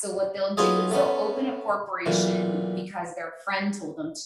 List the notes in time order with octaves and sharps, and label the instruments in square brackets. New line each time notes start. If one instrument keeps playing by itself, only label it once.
[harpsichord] F#3 B3 D#4 F4 G#4 D#5
A3 B3 C#4
B1 A#2 E3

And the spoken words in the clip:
So, what they'll do is they'll open a corporation because their friend told them to